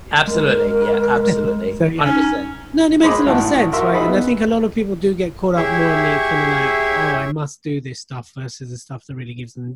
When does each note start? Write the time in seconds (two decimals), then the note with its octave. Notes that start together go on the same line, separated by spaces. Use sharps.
0.28 G#3 A#4
2.05 C#4 D#4
3.03 G#3 C5 D#5 B5 D6
3.26 G#1 A2 F#5
3.73 F#4 A#4 E5 C6 C#6 E6
3.92 D#4 G#4 E5 B5
4.08 B3
5.56 E4 G4 G#4 C#5 E5